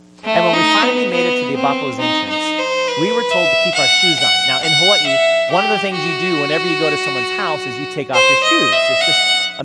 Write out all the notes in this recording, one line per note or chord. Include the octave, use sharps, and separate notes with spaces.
A3
D#4
B3
B3
C4
D#4
D#4
C5
B4
E5
F#5
F#5
F#5
E5
G4
F#4
C5
D#5
E5
F#5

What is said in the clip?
And when we finally made it to the Abapo's entrance, we were told to keep our shoes on. Now, in Hawaii, one of the things you do whenever you go to someone's house is you take off your shoes. It's just a